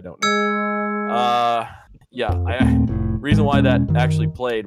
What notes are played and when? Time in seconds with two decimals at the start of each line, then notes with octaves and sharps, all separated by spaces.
0.22 G#3 E6 G#6 C#7
2.29 F2
2.60 D#2 A#2 A3 C4
2.87 F1 A2
3.31 A1 A2 E3 G#3
3.53 E2 B2 G#3 C#4
3.88 F#2 D#3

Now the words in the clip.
don't know. Uh yeah, I reason why that actually played